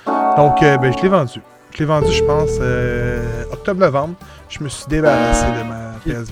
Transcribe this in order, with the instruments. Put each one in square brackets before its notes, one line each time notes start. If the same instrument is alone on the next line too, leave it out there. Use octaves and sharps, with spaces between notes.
[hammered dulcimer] A3 C#4 D#4 F#4
[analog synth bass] D#1 [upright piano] A4
[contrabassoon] A#2 [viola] D#4